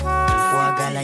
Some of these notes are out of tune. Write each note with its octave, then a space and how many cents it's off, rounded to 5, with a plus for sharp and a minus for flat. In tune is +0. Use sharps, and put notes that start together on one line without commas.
F#4 +25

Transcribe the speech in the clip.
nkwagala